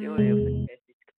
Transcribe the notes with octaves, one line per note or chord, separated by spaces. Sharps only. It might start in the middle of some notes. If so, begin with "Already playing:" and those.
C3 G#3
E2